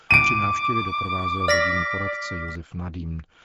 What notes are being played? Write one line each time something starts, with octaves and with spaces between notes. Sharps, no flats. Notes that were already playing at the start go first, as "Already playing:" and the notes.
D6 D7 D#7
D5 F6 A#6 B6